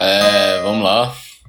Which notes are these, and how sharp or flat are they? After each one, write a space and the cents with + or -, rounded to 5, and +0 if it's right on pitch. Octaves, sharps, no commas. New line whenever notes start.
D#5 +0 C6 -30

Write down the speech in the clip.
É, vamos lá.